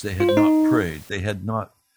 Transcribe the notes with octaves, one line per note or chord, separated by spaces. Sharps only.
F4
C5
D#4